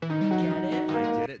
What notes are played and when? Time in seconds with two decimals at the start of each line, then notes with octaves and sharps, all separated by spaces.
0.02 E3
0.10 D#3 D#4
0.21 G3
0.31 F#3 F#4
0.42 F3
0.51 D#4
0.72 E3 F#4
0.89 D#3
0.94 A#3
1.04 G#3